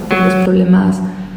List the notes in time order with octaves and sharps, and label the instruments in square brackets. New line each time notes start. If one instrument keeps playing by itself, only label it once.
[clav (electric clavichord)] F#3